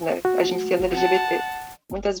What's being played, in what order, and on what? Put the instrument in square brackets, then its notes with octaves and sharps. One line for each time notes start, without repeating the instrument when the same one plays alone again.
[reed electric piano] F#4
[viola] F#5 A5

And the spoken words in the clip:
né? A gente sendo LGBT muitas